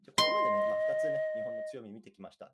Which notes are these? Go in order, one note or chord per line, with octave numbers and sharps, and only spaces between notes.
D#5 C6